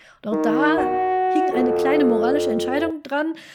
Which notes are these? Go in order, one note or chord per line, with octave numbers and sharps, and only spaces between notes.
D#3
F#4
F2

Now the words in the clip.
Und auch da hing eine kleine moralische Entscheidung dran.